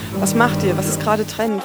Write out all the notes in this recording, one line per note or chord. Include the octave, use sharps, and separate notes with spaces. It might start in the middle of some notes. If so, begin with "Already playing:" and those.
Already playing: A1 G2
D#3 G3
G1 G2